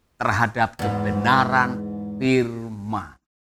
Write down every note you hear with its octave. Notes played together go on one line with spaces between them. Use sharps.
E2 G#2